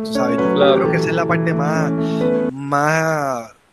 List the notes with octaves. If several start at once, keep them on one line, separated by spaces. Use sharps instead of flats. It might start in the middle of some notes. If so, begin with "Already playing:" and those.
Already playing: A3
C#4 C#5
F#3 B4
F#3 G4
E3 A4
E3
E3
A3
C#4
A3
B3 B4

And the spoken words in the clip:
tú sabes. Yo creo que esa es la parte más, más,